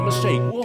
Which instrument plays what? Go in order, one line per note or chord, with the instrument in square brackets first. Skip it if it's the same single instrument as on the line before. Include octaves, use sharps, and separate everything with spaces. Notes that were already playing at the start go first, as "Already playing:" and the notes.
Already playing: [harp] B2 B3 C#5
F#4